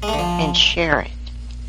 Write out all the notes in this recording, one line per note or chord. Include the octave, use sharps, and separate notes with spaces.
G#3
A3
D3
F3